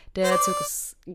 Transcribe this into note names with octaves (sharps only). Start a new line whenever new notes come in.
C5
D5